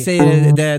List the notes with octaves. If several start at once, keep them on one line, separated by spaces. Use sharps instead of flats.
D3